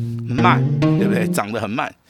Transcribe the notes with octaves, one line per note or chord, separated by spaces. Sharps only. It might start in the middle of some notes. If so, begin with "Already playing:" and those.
Already playing: A#2
A#2
C3
D3
D#3
G3
F3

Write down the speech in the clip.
慢，对不对？涨得很慢。